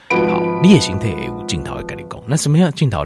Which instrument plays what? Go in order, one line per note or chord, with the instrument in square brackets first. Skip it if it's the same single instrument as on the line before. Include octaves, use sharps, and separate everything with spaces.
[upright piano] G#1 F3 F#4 B4 B5 D7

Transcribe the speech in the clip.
好，你的心态也有镜头会跟你讲，那什么样镜头？